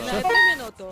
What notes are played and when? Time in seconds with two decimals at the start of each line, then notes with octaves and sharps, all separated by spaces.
0.24 F#4
0.29 A#4
0.35 A#5